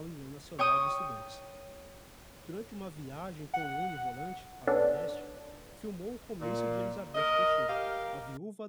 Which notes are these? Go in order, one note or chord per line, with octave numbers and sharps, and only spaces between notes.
C#5 G5 C#6 D#6
F#5
B3 C#4 D4 A4
A#2
A#4 D#5
G4 A#4 F5